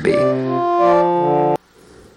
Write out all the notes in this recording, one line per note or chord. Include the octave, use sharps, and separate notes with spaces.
C3 D5
F4
F3 D5
D3